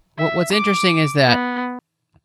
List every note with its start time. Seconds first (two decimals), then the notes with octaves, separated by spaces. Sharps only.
0.18 E5
0.52 D6
1.26 B3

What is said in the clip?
what's interesting is that